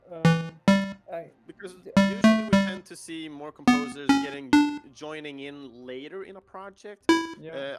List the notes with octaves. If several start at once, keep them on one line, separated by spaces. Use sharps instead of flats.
E3
G3
G3
A3
G3
B3
C#4
D4
E4